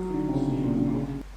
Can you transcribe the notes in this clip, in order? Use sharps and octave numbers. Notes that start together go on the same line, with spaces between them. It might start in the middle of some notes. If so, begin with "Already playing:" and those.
Already playing: F#3
D#3
D3
C3
C#3
B2
A#2
D3
C#3